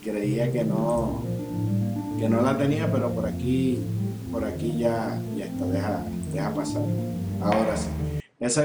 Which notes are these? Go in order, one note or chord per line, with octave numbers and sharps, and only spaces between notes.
C3
C3
D#3
G3
A#3
C2
A#2
F3
D4
A2
G3
A#3
D4
A2
G3
A#3
A2
A2
F3
A#3
F2
F2
C3
F3
A2
A2
G3
C4
F2
F2
D#3
A#3
A#2
A#2
F3
A3
C4
G2
F3
A3
F2
F2
D#3
A3
D4
A2
F3
A#3
G2
G2
F3
A3
D#2
D#2
D3